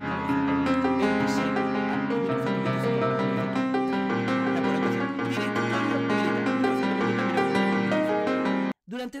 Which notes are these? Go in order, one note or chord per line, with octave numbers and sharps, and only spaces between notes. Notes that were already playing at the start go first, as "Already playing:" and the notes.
Already playing: F2 C#3 G#3 C#4
C#4
C#3
F2
C4
G4
G#3
C#3
C4
G4
G#3
C#3
A#3
C3
G3
C3
A#3
C3
G3
C3
C4
G4
G3
A#2
C4
G4
G3
A#2
C#4
A#2
G#3
A#2
C#4
A#2
G#3
A#2
C4
G4
G3
A#2
C4
G4
G3
A#2
D#4
G#4
C4
G3